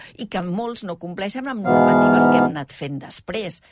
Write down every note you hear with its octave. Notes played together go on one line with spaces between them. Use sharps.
G#2 B2 E3 B3 F5